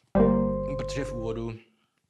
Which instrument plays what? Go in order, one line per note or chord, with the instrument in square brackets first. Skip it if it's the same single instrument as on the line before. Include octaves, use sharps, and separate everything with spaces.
[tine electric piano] G1 C5 [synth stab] G3 A#3